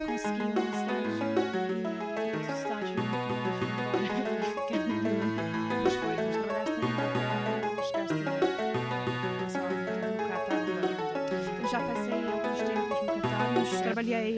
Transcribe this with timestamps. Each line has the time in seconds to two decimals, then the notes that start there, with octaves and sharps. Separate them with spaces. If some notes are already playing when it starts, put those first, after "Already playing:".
Already playing: D#4
0.08 G#4
0.24 G#3
0.40 G#3
0.56 F#4
0.73 G#3
0.88 B3
1.04 A2
1.21 C#4
1.37 F#4
1.53 F#3
1.69 F#3
1.85 E4
2.00 G#4
2.17 A3
2.33 D#3
2.49 C#4
2.65 G#4
2.81 F#3
2.97 B2
3.13 B3
3.29 B2
3.45 F#3
3.61 B2
3.78 B3
3.94 F#4
4.09 G#3
4.25 A3
4.42 G#4
4.57 C#5
4.73 D#4
4.90 A2
5.05 A3
5.21 A2
5.38 E3
5.54 A2
5.70 B3
5.85 F#4
6.02 E3
6.18 A3
6.34 A4
6.50 C#5
6.66 D#4
6.82 B2
6.98 C#4
7.15 B2
7.30 G#3
7.46 A3
7.63 G#4
7.78 C#5
7.94 E4
8.10 D#3
8.27 C#4
8.42 F#4
8.58 A3
8.74 B2
8.91 B3
9.07 B2
9.23 F#3
9.39 F#3
9.55 C#4
9.70 F#3
9.87 A3
10.02 A3
10.19 G#4
10.35 C#5
10.51 D#4
10.67 F#3
10.83 F#4
10.98 A4
11.15 C#4
11.31 F#3
11.47 G#4
11.64 B4
11.79 C#4
11.95 G#3
12.12 E4
12.28 G#4
12.44 B3
12.59 A3
12.76 G#4
12.91 C#5
13.08 E4
13.23 B2
13.39 B3
13.56 F#4
13.71 F#3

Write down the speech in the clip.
consegui um estágio e, e, e, do estágio nunca mais fui embora, fui ficando mas, foi, mas trabalhaste em Inglaterra ou chegaste a, a, a passar algum tempo no Qatar, onde, onde a Al Jazeera Já tem... passei alguns tempos no Qatar, mas trabalhei